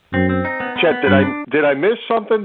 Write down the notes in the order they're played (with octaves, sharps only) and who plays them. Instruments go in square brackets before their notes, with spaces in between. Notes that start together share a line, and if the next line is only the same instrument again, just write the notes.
[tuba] F#2 [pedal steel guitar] C4
[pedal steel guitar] C4
D#4
B3
B3
B3
[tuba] G2 [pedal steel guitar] B4
[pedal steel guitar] D4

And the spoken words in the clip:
Chet, did I did I miss something?